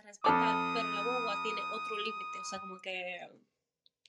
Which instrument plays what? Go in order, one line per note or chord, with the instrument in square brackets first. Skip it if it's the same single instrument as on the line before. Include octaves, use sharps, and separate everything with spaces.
[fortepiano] F2 A4 D6 [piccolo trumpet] D#6